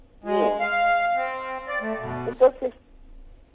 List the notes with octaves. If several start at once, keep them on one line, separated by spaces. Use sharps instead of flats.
G#3
F5
C4
D5
A3
B2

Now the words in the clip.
ni una. Entonces,